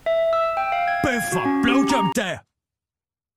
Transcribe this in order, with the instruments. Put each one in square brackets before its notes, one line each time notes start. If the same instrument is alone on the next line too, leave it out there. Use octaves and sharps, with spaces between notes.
[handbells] E5
E6
G5
F5
G#6
G#6
F#4
C#4
G4
A#5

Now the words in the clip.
bøf og blowjob dag.